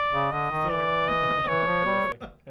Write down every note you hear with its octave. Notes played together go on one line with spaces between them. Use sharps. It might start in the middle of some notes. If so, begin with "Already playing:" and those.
Already playing: D5
C#3
D3 D#5
D#3
E3 D5
D#5
E3 C#5
F3
G3